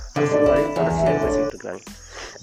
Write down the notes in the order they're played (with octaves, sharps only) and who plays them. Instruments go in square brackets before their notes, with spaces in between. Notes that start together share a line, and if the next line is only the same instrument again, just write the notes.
[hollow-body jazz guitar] D3
[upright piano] D5
[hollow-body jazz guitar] E4
[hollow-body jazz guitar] E2 [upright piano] E5
[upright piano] E5
[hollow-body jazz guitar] D3
[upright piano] C#5